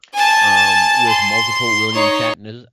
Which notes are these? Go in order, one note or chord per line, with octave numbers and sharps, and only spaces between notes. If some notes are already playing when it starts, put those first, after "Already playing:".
G#5 A5
C6
D#4 C#5